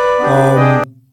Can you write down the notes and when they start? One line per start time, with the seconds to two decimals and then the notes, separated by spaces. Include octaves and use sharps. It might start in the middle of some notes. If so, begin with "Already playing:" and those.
Already playing: B4 D5
0.19 B3 D4 G4
0.56 D4 G#4 D#5 G5